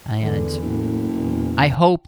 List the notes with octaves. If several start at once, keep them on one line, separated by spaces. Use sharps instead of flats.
E2 D3
F#1 A2
E2 A#2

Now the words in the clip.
And I hope